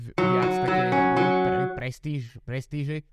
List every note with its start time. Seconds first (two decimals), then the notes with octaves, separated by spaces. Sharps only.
0.18 F#3
0.42 F#3
0.68 F#3
0.92 C#4
1.16 F#3